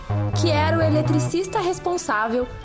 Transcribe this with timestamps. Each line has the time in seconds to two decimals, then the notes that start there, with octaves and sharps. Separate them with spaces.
0.10 G#2
0.33 G#2
0.57 F#2
0.69 G#2
0.81 G#2
0.94 B2
1.05 B2